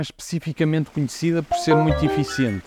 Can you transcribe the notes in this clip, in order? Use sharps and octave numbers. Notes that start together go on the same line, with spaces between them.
F4
F4 A#4 F5
D2 C4 D5 G#6 B6
D#4 G4 G5
E6 F#6 G#6 A6
A#6 C#7